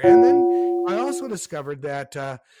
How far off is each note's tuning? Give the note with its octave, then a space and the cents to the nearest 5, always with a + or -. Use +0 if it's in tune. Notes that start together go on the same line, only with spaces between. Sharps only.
F4 +0 C#5 +0 F#5 +0